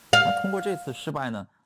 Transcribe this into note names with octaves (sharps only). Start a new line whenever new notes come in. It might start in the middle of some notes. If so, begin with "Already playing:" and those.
F5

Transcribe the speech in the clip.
啊。通过这次失败呢